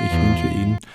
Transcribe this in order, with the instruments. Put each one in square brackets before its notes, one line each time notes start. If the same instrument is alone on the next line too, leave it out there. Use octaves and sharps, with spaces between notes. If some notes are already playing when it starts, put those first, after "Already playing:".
Already playing: [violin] F4
[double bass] E2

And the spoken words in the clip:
Ich wünsche Ihnen